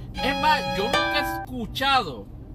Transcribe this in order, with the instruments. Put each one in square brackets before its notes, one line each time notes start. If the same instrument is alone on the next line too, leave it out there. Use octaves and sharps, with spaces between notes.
[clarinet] F#3 [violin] G#5
[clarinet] E4 [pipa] D5 [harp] G5